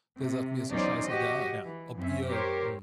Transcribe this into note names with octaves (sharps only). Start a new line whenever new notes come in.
C3
E2 F#3 C#4 D#4 C5 D5
F#4 G4 D#5
E3
F#2 C4 C#4 E5
G4 A#4 C5 C#5